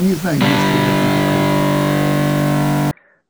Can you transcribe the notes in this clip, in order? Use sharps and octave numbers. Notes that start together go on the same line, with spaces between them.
D3 G3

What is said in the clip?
не знаю, есть ли в этом такое правило.